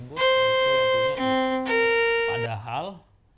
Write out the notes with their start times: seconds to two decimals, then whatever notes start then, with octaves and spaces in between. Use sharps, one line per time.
0.17 C5
1.17 C4
1.66 A#4